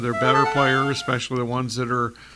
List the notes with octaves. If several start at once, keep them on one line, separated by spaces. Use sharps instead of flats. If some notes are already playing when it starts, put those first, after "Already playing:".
E5
A4
A5
F#5
F5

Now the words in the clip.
their better players, especially the ones that are